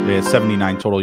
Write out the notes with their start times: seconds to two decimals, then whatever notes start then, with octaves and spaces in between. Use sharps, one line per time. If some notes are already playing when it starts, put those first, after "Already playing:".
Already playing: D3 G3 A#3 F4
0.26 C5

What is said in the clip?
Yeah, 79 total